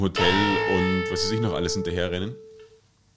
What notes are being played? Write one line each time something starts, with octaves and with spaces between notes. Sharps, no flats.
A4 A#5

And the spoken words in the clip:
Hotel und was weiß ich noch alles hinterherrennen.